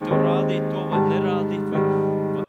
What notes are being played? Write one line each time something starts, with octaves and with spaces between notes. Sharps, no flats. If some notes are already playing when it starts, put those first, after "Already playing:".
Already playing: D#2 D#3 G#3 C4
D#2 D#3 G#3 C4
G#2 D#3 G3 A5
G#2 D#3 G3